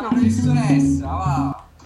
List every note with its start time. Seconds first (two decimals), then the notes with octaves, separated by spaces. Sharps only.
0.11 B3
0.22 G2 A3
0.38 B3
0.44 D3
0.54 B3
0.64 D3
0.70 C#4
0.85 E2
1.05 E2
1.25 C#3
1.37 C#4